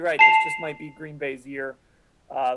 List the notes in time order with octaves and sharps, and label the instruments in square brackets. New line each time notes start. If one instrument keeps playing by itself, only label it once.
[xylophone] A5 C7 F7